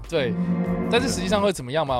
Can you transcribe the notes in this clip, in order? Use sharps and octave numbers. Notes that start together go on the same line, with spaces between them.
F#2 F3 A#3